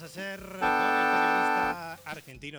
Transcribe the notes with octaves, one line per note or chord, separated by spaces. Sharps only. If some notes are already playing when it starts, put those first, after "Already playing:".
B3 D4 A4 G5 A5